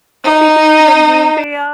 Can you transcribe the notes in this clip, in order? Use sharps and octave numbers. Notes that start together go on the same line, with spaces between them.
D#4